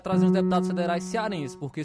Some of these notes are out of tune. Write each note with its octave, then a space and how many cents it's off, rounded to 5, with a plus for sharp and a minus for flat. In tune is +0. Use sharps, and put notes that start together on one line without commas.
F#3 -10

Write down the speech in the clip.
trazendo os deputados federais cearenses, porque